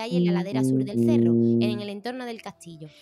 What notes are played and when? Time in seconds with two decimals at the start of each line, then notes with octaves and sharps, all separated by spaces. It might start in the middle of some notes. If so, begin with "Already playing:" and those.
0.11 F3
0.52 C3
0.94 A#2